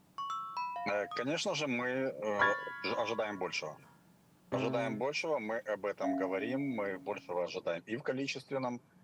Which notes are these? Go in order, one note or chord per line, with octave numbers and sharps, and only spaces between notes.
C#6
E6
B5
F5
D#6
B5 C#6 F6 G#6 A6
C3
C#4 E5 F5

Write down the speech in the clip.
Э, конечно же, мы э, ожидаем большего. Ожидаем большего, мы об этом говорим, мы большего ожидаем и в количественном